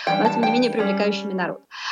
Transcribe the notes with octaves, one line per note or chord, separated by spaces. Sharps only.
E3 G3 D4 G5
A5
G5
G3 C#4